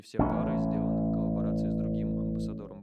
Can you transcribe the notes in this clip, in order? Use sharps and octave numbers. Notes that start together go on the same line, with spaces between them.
A1 C#4